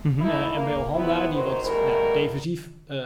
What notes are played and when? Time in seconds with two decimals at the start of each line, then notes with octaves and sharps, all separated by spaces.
0.21 E3 A3 D#4 E4
0.54 A#3
0.93 E2 B2 B3 C4 E4
1.33 D#3 F#3 C5
1.63 B2 G3 A3 E4 G#4 A#4